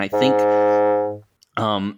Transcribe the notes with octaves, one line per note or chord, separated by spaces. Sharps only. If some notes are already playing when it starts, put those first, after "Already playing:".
G#2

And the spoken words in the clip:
I think um,